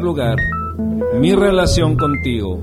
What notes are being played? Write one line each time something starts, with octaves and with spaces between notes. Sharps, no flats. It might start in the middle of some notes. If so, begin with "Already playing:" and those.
C3
A#6
E6
A3
B4
B3
F#4
C#5
B2
E6
C7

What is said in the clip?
lugar, mi relación contigo,